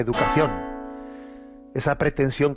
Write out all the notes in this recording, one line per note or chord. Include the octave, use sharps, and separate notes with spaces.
A3 B3 C#4 E4 A4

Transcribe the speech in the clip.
educación. Esa pretensión